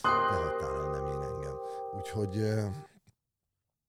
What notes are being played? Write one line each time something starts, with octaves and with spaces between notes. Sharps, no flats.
G4 A#4 C5 D#5 G5 C6 D#6 F#6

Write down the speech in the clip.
Te hagytál el, nem én engem. Úgyhogy